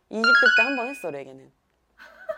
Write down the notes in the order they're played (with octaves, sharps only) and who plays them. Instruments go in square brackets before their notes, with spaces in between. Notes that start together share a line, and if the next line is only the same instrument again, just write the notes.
[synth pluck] F6
G#6
F#6
D#7